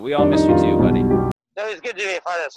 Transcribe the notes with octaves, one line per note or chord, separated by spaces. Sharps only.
F2 D#3 G3 D4
D#4
F2 D#3 G3 F4
B1 B2 G3
B2 G3 G4